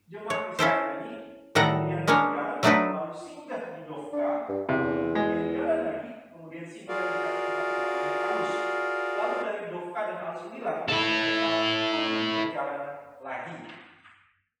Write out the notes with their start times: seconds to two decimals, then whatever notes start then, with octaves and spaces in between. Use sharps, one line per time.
0.30 C#5
0.59 C#4 E4 A4 C5
1.55 A2 D#3 G3 A4 F#5 A#5
2.07 G#3 A#3 C#4 D4 C#5
2.63 F#3 A3 D4 D#4 A4 B4
4.13 D4
4.49 G2
4.69 E2 C3
5.15 G#3
6.88 F4 F#4 G#4 A#4 D5 F5
10.89 E4 A4